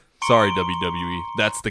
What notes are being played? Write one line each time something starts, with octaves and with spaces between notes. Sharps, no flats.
A#5 C6 C#6 C#7 D7 G7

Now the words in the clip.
Sorry, WWE. That's the